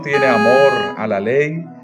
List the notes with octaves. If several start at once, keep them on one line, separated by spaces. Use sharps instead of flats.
G#4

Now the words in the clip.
tiene amor a la ley